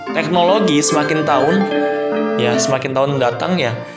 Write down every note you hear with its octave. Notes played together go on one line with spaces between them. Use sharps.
A3 C4 G4 C6
D4 A4
D4 G4 D6
G6
D6
D4 A4 A5
G6
A6
G5
D4 A4 D5
A3 D4 A4
C4 A4 E5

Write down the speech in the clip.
Teknologi semakin tahun ya semakin tahun datang ya